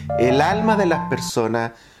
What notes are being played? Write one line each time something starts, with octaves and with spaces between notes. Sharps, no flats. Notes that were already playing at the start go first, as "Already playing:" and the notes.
Already playing: F2 D3 A3
D5 F5
E5 G#5
B1 A2 F3 E5 G#5
A5
G#5 B5
A5 C6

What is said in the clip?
el alma de las personas